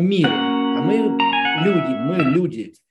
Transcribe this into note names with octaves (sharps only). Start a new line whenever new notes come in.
F#3 A#3 C#4 F#5
A#5
G#5
F#5
E5
E5